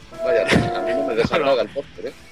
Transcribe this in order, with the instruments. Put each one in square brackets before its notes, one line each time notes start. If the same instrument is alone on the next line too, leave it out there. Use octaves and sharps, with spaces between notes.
[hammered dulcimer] B2 E4 E5
F#3 A#3 F4 F5
B2 E4 E5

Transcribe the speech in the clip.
vaya, a mí no me desagrada el póster, ¿eh?